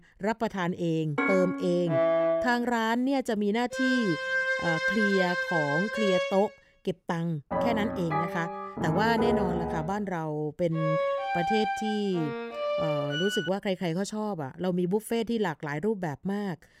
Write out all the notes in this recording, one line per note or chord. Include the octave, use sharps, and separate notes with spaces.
C#4 C#5
E3
C5
C#5
B1 F2 C#5 B5
G3 G#5 D6 D#6 B6
F1 E3
A4
D#1 C#2 G#3 B3 B4
C#5
G5
A#3
D5
F#6